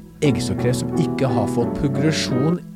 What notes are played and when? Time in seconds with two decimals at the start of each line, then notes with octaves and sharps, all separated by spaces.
0.24 E2 B2 F#3 A3
0.58 E2 B2 F#3 A3
0.92 C3 E3 B3 F#4
1.27 C3 E3 B3 F#4
1.61 G2 F#3 A3
1.94 G2 F#3 A3
2.29 A2 G3 D#4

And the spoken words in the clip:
eggstokkreft som ikke har fått progresjon